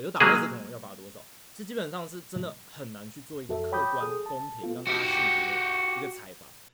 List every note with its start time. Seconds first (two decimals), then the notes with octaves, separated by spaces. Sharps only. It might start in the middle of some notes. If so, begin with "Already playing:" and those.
0.20 F#3 G#3 A#3 G#4
3.49 F2 F#4 A4 E5
3.72 C#5 G5 B5 D6 D#6 G6
4.00 G#4 A4 D#6
4.26 A5
4.62 B3 F4 A4
4.87 F#4 G4